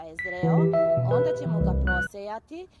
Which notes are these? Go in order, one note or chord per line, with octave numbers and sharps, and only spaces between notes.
B6
E3
G4
E5
B2
B4
E3
C2
F#6